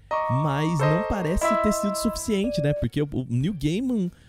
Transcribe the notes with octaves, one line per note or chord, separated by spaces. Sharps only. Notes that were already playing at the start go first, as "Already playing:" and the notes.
D#5 A#5 C#6 D6
A4 C5 D#5
E4 D#5 E5 C6 E6
D5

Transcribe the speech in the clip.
Mas não parece ter sido suficiente, né? Porque o, Neil Gaiman